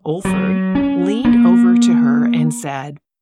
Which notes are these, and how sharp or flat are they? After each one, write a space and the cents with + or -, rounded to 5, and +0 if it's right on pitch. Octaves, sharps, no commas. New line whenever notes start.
F#3 +30
C#4 +20
A#3 +35